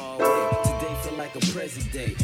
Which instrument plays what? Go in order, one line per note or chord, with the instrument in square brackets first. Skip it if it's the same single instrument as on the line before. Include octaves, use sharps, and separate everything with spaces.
[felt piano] A4 C5 E5 B5 C#6 E6